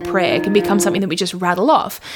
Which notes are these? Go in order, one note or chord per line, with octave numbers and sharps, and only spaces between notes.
F3
D#3
F3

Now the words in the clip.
prayer, it can become something that we just rattle off.